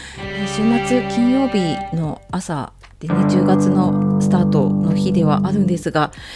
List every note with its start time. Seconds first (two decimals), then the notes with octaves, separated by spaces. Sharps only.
0.18 C#3 G3 G4
3.10 G2 D3